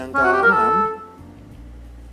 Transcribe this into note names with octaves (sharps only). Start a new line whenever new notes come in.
C#4
F#4
G4
A#4
A4